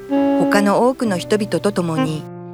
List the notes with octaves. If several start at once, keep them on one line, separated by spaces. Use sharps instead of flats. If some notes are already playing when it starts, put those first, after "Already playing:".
C#4
C4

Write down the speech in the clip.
他の多くの人々と共に